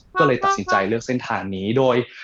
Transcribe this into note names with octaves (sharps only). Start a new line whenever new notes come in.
F#4
G4
F#4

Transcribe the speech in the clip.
ก็เลยตัดสินใจเลือกเส้นทางนี้โดย